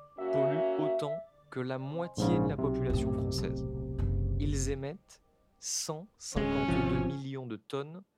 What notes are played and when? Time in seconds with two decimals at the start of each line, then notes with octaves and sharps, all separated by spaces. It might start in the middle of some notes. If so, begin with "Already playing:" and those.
0.18 A#3 C#4 F#4 E5
2.17 A#1 G#2 C#3
2.58 B1 C3
2.90 F#2 A2
3.38 D1
3.99 F#1 E3
6.36 D1 G#3 C#4
6.68 G#1 C3 F3